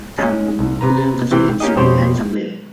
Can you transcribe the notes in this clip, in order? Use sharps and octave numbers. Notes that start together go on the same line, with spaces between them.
G#3 C#4
C2
C3 B4 A#5
C3 E3 C4 G5
A#3 C#4 D#4 G4 G#4 D#5
F2 B2 C4 G4 C5 C#5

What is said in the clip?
ทำเรื่องเกษตรอินทรีย์ให้สำเร็จ